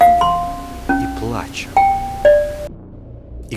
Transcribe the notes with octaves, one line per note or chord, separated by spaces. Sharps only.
F5
C6
C#4
G5
D5